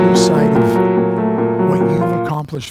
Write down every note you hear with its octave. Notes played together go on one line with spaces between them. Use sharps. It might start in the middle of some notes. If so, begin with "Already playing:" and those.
Already playing: A#2 F#3 A3
A#2
A3
A#2
F#3
A#2
A3
A#2
F#3
A#2
F4